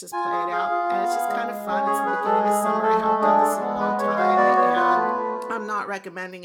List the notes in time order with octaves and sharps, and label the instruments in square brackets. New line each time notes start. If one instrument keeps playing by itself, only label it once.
[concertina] F4 G#5
G#4
G#4 F5
F4
B3
G#4
G#3
G#3
C#4
G#4 C#5
G#4 B4
G#3 A4
G#4
A3 G#4
A3 A4
G#3 A4
D4 G#4
G#3 A4
B3
G#3 B4
G#3 C#5
F#4 F5
B3 D5
B3 C#5
F4 B4
A3
A3